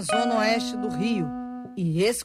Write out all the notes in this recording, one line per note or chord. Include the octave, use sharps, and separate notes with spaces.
B3 D#5 F#5